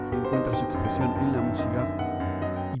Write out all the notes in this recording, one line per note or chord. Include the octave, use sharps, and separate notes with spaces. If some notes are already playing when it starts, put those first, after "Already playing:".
Already playing: G1 F#4
G1 G4
C5
D#3 D#5
G1 G5
F#2 G5
G5
G1
A5
G1 G5
D#3 E5
F#2 D#5
G1 E5
G1 F#5
F#2
F#3 D#5
G5